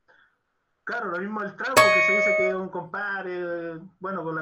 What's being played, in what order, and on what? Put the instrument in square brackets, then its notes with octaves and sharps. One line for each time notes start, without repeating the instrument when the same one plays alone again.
[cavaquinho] C#5 C#6 [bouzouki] D#5 [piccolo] C#7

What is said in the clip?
Claro, lo mismo el trauco que se dice que es un compadre, bueno, con la